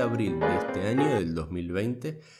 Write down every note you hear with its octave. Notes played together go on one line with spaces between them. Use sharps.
C#4
G3
G#3 A#3 C#4 F4 B4 D5
C4
F#4 G#4 A4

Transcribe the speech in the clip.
abril de este año, del 2020,